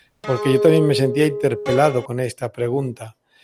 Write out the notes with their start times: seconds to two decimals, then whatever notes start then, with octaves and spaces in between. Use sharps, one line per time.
0.24 G#3
1.66 C4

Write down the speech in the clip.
porque yo también me sentía interpelado con esta pregunta.